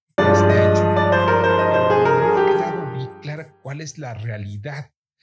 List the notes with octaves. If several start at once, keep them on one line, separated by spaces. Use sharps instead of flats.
G2 F3 G#3 D5
D#5
D5
C5
A#4
C5
D#5
C5
G#4
A#4
G#4
G4